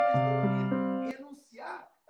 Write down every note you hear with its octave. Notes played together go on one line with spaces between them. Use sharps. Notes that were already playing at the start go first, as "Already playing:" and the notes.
Already playing: D5 F5
C3
G3
C4